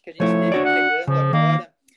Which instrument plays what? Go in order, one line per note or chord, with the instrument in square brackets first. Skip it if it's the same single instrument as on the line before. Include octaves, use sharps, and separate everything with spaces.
[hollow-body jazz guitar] F3 A3 E4 [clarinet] C#5
[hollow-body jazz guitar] D4 F#4 D5
[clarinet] F#5
[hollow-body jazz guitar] C#3 [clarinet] F3
[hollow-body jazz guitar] D#3 [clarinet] A#3